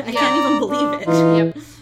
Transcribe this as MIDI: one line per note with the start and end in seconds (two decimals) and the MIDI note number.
0.15 0.58 74
0.15 0.58 82
0.69 0.96 62
1.06 1.47 52
1.06 1.38 63
1.06 1.38 65